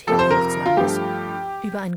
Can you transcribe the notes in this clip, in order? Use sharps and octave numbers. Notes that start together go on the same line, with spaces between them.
F2 C3 F3 A4
C5
A#4
F4
G2 F3 A3 G4